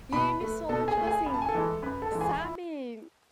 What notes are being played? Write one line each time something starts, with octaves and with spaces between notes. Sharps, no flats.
B2 B4 B5
A3
B2 A4 A5
G#4 G#5
A3
G#4 G#5
F#2 B5
A5
G#5
A4 A5
E3 G#3
F#2 B4 B5
A4 A5
E3 G#3
G#4 G#5
E4 E5